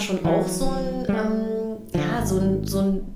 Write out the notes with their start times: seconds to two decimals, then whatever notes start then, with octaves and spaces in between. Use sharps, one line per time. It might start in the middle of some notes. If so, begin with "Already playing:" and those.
0.25 E3 F#3
1.09 G3 A3
1.94 D3 F3
2.18 G#1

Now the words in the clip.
schon auch so ein, ähm, ja, so ein, so ein